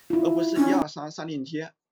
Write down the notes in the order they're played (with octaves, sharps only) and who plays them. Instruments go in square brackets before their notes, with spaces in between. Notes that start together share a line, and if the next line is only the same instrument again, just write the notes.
[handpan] E4 F4
[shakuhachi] C#4 [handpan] D4